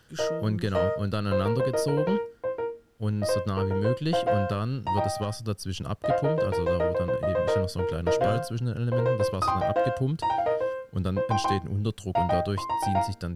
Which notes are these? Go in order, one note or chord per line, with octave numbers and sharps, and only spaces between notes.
A#4 D#5
A#4 D#5
C5
A#4
C5
A#4 D#5
A#4
C5
A#4
C5
A#4
D#5
C5
A#4
A#4
C5
C5 F5
C5 F5
A#5
D#5 G5
D#5
C5 F5
A#4 D#5
C5
A#4
C5
A#4 D#5
C5
C5
D#5
C5
A#4 D#5
A#4
A#4 D#5
C5 F5
C5
A#4
C5
C5
D#6
G5 C6
D#5 G5
C5 F5
A#5
G5
F5
A#4 D#5
C5
C5
G5 C6
G5 C6
F5 A#5
D#5 G5
C6
A#5
G5
F5 A#5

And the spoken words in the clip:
geschoben. Und genau, und dann aneinander gezogen und so nah wie möglich. Und dann wird das Wasser dazwischen abgepumpt. Also da, wo dann eben ist ja noch so ein kleiner Spalt Ja. zwischen den Elementen, das Wasser dann abgepumpt. Und dann entsteht ein Unterdruck und dadurch ziehen sich dann